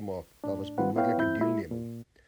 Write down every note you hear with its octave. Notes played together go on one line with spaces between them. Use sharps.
A2 D4
D#3 G3 C4 F4 B4 F#5
B3 E4 B4 C#5 F5 G5
E2 G2 C4 E4 G6
G#3 E4
A#2